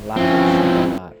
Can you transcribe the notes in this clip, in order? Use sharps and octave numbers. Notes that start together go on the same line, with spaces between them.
E3 F3 C4 C#4